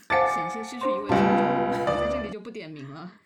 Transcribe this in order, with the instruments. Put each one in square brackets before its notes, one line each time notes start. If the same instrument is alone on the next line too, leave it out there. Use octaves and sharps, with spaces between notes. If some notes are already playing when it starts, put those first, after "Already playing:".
[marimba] C5 F5 A5 [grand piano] F#5 G#5 D6 [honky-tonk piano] A6 C#7
[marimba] D4 C5 C6
[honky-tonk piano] C#2 A5 [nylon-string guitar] B2 G3 [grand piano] B3 F4
[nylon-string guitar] D2 [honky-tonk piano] D5 [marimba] D#6